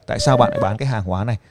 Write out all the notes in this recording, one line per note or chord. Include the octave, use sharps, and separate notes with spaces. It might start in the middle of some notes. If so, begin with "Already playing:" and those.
D5
C#5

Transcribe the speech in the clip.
Tại sao bạn lại bán cái hàng hóa này?